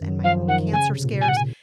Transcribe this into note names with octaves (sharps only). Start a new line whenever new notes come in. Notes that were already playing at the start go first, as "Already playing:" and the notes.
Already playing: F#2 D#3
F#3
F3 F5
D#3 F#5
C#3 G#5
C3
A#2
G#5
F#5
G#5